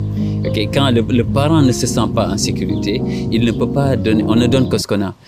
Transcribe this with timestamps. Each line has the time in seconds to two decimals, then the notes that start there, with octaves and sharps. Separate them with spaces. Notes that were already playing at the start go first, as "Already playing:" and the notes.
Already playing: G#1 G#2 D#3
0.17 G#2 D#3
0.44 G#1 C5
0.73 G#2 D#3
1.01 G#1
1.28 G#2 D#3
1.58 C#2 F4
1.86 C3 F#3 A#3
2.13 C#2
2.41 C3 F#3 A#3
2.69 C#2 D#4
2.99 C3 F#3 A#3
3.27 C#2
3.54 C3 F#3 A#3
3.83 F#2 C#4
4.11 D#3 G#3 D#4
4.20 F4
4.29 D#4
4.39 F#2 F4